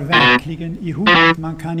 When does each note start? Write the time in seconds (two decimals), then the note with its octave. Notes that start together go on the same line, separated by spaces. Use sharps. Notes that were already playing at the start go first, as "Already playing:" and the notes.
0.13 A#2
0.20 B2
1.07 F3
1.15 E3